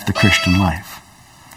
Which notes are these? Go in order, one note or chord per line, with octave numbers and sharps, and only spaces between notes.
E5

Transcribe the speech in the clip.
the Christian life?